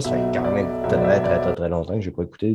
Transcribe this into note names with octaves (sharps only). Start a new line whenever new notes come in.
B1 B2 F#3 E5
D5
B1 B2 F#3 E5
D5
E5
D5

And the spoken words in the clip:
Ça fait quand même très, très, très, très longtemps que je n'ai pas écouté.